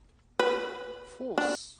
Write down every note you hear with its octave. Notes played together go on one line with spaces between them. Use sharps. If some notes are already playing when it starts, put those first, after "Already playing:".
B4
D4